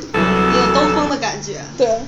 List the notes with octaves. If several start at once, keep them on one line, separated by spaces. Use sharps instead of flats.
C2 E3 F#3 A4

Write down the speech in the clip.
也有兜风的感觉。